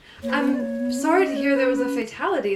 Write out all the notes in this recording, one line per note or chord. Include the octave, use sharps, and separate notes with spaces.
A#3 C#5
C5
B3 B4
C5
D5
A#3 C#5
B3
C#4
D4
C#4 D#5
C#5
B4
B4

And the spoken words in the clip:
I'm sorry to hear there was a fatality.